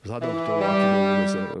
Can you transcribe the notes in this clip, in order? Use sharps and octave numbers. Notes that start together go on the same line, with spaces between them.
E3
G3